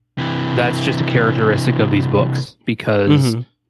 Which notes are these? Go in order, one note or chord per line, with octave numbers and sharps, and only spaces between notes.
C3 E3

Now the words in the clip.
that's just a characteristic of these books because Mhm.